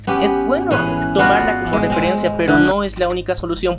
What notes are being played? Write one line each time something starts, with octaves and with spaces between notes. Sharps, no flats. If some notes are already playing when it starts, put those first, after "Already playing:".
B3 C#4 G4
E3 C#4 G#4 B4
B3 F4 F#4 D5
G#3
G#3 C4
D3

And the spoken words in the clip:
es bueno tomarla como referencia, pero no es la única solución.